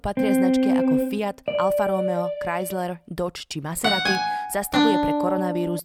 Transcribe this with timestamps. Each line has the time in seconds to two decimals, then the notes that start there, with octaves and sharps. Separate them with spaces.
0.17 C4
1.48 D5
3.84 F#5
4.05 G#5
4.74 D4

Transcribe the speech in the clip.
patria značky ako Fiat, Alfa Romeo, Chrysler, Dodge či Maserati, zastavuje pre koronavírus